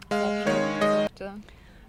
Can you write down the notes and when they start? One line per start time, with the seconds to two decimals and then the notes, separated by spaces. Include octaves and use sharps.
0.11 G#3 F5
0.46 D#3 C#5
0.81 G#3 D#5